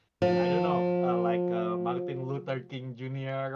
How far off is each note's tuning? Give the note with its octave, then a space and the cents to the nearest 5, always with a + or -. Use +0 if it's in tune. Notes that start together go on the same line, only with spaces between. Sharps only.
F3 +30